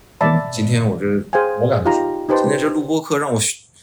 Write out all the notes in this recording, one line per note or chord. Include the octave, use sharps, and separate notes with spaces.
D5 E5 A5 B5
G#4 C5 F5 G5 G#5
D#4 F4 G4 A#5
D#4 G4 B4 C5 A5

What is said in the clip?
明白？今天我这我感觉是这样。今天这录播课让我学